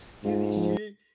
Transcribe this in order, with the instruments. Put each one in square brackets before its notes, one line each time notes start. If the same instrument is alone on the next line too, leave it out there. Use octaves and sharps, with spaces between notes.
[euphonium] G#2 [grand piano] F4
[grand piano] F3